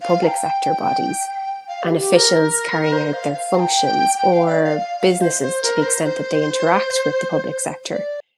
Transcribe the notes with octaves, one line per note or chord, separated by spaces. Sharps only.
F5
A#5
G5
F5
G4
G4
A#4
A#4
C5
F5
F5
A#5
G5
G5
F5
D5
F5
F5
F5
C5
C5
A#4
C5
C5
D5